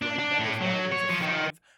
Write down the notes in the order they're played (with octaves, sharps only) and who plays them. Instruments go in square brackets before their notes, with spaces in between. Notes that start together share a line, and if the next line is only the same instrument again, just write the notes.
[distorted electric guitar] D4
D4
A2
F#3
C#5
F3
D#3